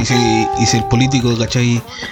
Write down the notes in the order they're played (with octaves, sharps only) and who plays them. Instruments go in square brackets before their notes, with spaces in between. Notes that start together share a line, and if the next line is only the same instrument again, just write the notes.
[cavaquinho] G4 G#5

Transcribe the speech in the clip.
y si- y si el político, ¿cachai?